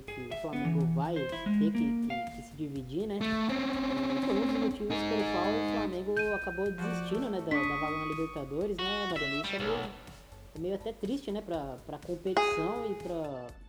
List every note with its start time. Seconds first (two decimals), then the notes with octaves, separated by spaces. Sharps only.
0.08 G#4
0.31 E5
0.53 B3
0.65 E3
1.16 C5
1.32 E4
1.46 G#3
1.75 A#3
2.10 F5
3.21 A3
3.49 C4 C#4
4.90 D#4 G#4
6.17 G6 D#7
6.78 F3 F#4 D5
7.11 A3
7.51 D4 C#6 D#6 B6
8.79 F#4
9.16 E5
9.44 G3
9.60 B1
12.37 G#4